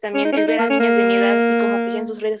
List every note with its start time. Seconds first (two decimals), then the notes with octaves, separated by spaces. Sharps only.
0.14 C#4
0.25 D#4
0.33 C#4
0.37 D#4
0.48 D#4
0.59 A#3
0.70 C#4
0.80 A#3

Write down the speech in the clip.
también el ver a niñas de mi edad, así como pues ya en sus redes